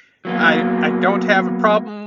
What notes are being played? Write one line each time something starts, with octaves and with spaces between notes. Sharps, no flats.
F#3 A#3 B3